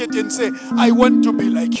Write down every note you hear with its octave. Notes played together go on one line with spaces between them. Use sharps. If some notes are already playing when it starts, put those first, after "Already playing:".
Already playing: D#4
C4
C4
A#3
D4
A#3